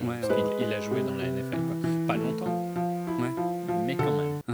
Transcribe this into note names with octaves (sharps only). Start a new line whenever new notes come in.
C5
G#3 B4
G#3
C3
C3
E3
E3
A3
F3
F3
E4
F3
F3
D3 A4